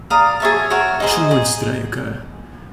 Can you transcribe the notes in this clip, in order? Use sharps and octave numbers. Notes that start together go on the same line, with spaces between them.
D5 F5 A#5 D#6
G#4 C#5 E5 A5
F#4 A#4 C#5 F#5
D#4 G#4 C5 D#5
G#4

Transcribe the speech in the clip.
Acho muito estranho, cara.